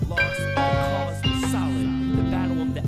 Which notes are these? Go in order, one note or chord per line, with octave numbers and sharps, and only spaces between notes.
C#5 G6 D7
C#4 F5 G#5
C4 F7